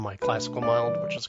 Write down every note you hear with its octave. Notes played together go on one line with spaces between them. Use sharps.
B2 A3 D4 B4
D5
C#3 E3 G3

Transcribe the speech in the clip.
my classical mild, which is